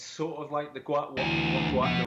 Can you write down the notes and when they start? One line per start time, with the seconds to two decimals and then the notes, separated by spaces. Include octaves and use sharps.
1.18 D2 E3 G#5
1.82 B2 F3 F#5